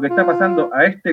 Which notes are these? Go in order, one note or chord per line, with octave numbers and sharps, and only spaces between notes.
F4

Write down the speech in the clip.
que está pasando a este